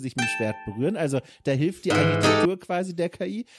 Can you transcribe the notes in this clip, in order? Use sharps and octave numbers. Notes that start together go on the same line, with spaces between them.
G5 A5
G#2 E3
G#3 D#4 G4 A4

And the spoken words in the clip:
sich mit dem Schwert berühren. Also da hilft die Architektur quasi der KI.